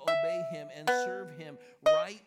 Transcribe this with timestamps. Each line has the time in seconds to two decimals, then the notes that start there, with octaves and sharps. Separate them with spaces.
0.08 E5
0.87 B3
1.86 D#5